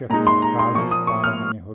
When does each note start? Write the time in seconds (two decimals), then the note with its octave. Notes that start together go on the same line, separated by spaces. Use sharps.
0.10 A#2 G#3 D#4 A#5
0.27 C6
0.42 A#5
0.59 C6
0.74 A#2 F3 A#3 C#6
0.91 D#6
1.07 C#6
1.24 F6